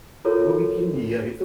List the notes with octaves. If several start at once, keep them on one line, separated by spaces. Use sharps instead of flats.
F4 F#4 A4 A#4 C#5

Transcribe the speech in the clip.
gue bikin dia itu